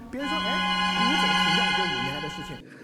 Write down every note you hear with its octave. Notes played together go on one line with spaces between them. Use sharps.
F#3 G#5 C6 F#6